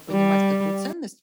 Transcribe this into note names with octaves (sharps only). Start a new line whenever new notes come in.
G3